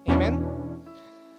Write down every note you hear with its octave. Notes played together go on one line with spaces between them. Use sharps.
E2 B2 E3 C#4 D4